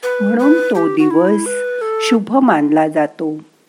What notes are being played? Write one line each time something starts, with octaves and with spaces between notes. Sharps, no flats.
B4
B4
G4
F#4
E4
B4
A4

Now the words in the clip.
म्हणून तो दिवस शुभ मानला जातो.